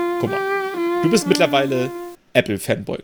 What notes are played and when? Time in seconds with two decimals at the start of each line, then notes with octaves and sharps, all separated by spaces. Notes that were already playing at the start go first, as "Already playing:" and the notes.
Already playing: F4
0.30 G4
0.77 F4
1.25 D4
1.71 F4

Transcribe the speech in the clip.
guck mal, du bist mittlerweile Apple-Fanboy.